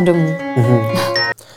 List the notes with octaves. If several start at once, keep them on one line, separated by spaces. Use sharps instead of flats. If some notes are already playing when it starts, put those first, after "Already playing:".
Already playing: B6
C#4
C#4
C#4
F4
A#2 A#6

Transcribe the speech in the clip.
domů. Mm-hmm.